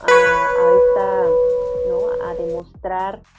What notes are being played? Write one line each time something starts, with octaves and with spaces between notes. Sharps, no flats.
B4 C#5